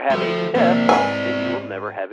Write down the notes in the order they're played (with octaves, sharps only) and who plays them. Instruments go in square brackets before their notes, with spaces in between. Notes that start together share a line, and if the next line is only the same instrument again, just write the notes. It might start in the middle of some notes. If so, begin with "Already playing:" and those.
[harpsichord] D2 G3 [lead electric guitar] F3 C6
[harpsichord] A#1 D#2 C3 [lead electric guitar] C4 D5
[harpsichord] G#2 B4 [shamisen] G#5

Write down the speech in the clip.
have a tiff, then you will never have